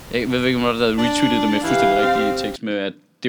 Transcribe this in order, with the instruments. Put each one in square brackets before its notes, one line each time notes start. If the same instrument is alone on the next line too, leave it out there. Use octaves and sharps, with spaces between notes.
[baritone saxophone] D4
[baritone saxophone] E3 [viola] G4 F5
[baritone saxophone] C4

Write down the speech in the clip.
Jeg ved ikke, om der havde retweetet det med fuldstændig rigtig tekst med, at det